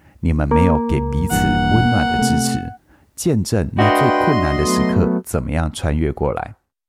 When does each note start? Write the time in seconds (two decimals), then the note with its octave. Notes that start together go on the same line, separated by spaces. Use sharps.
0.51 A#3
0.90 C#2
1.31 D#1 G2 E3 F#5
2.19 C3 A3
3.79 D4 F#4 B4 D#5 G5 C6
4.60 F#3 A3 B3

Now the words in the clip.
你们没有给彼此温暖的支持，见证那最困难的时刻怎么样穿越过来。